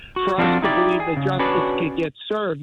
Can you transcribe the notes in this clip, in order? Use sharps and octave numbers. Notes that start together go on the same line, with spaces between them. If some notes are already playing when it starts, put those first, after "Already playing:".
F#4
F3 C4 D4 F4 F#4 A4
D#4 E4 G4 D5
G#4
C#3
C#4 D4 F#4 G#4 B4 C#5